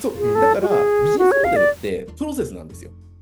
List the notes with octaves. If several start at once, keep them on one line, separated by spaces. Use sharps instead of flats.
G#4
A4
F#4
G#4
F#4
C#5
F5
D5